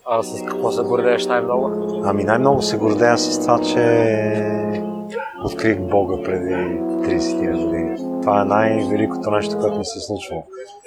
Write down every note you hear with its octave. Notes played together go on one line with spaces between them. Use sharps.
F#3 B3 D#4 G4
A2 F3 G#3
A#2 F#3 B3 D#4
A2 F3 G#3
D3 F#3 A3 C#4 F4
F#3 B3 E4
F3 G#3 C4
A2 E3 G#3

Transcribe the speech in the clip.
А с какво се гордееш най-много? Ами най-много се гордея с това, че открих Бога преди 30 години. Това е най-великото нещо, което ми се е случвало.